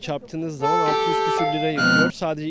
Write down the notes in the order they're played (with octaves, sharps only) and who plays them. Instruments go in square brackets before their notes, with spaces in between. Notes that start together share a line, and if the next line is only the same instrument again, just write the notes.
[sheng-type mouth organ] A4
[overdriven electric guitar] G4
F5
[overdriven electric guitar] F2 B2 [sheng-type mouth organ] F6 F#6